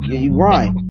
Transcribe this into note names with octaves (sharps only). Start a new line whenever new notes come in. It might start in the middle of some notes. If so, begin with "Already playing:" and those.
Already playing: D2 C#3 G#3
G#1 G#2 F#3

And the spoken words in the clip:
yeah, you grind.